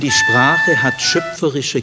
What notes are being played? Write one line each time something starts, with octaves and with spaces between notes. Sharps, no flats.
A5
F#5
E5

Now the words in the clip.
die Sprache hat schöpferische